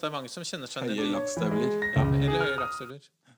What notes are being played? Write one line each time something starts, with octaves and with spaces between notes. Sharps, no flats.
D4
C#5
E3
G#3
A#6
C#2
G#4
F6
D#6